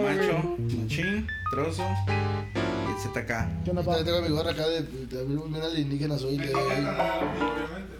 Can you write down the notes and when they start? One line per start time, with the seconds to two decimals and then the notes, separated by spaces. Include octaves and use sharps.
0.19 G#4
0.32 D#3
0.44 F4
0.58 A#2
0.74 A2
0.91 D3
1.03 G#6
1.17 D2
1.29 A6
1.46 D#6
1.79 G5 A#5
2.07 D3 G#3 G4 G#5 B6 D#7
2.55 F3 A#3 C#4 D4 E4 F#4
2.86 G4 B5 D6
3.40 E2 G2 E3
6.54 D5 F5 C#6
6.70 G4 E5
6.98 C5 C#5 E5 F#5 A#5
7.21 F#1 D2 D3
7.40 D3 A#3 D4 G#5 B5 F6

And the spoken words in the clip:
Macho, machín, trozo y el ZK. ¿Qué onda, Ahorita pa? tengo mi gorra acá de, de, alienígena soy Me el de etiquetan en el ovni, obviamente.